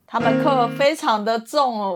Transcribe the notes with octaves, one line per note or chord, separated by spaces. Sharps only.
D#3 A#3 C4